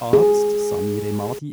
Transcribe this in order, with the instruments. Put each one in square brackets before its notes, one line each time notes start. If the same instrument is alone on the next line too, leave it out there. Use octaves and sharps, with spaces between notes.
[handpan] G#4